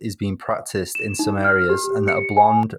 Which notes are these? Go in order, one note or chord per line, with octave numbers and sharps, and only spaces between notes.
E7
D#4
F6
G4
C#7
G#5